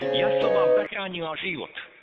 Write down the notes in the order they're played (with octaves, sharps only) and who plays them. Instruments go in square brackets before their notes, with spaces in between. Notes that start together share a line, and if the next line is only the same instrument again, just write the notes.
[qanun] C#3 [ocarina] G#4 [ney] C5
[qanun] D#4 C#5 [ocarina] B4 [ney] D#5